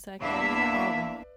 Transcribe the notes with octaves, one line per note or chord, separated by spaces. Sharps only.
E2 A#3 D4 E4 E5 F5